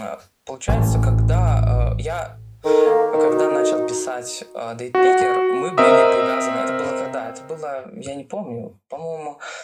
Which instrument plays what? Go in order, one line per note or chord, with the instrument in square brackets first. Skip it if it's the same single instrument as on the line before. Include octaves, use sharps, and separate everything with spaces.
[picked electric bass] A1
[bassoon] D#3 [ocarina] A4
[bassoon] A#3
D#3
[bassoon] D#4 [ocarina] F#4
[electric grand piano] F#4
C4 A#4 D#5 E5 D#6